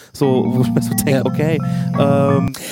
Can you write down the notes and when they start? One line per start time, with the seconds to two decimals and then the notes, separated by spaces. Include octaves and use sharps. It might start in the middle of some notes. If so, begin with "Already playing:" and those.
0.23 A#2 G3 A#3
0.35 A3
0.45 A#3
0.57 A#2 F3 A#3
0.92 A2 G3
1.26 C3 F3
1.59 C3 F3
1.94 A2 E3 G3 A#3
2.29 A#2 F3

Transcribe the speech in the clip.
So, wo ich mir so denke, Ja. okay, ähm,